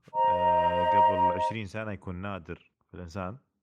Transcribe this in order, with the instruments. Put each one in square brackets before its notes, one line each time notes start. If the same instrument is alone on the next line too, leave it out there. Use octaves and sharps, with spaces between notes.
[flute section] C5 D#5 A#5